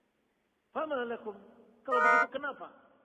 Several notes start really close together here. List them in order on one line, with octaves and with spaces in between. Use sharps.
D#5 A#4 B4 F5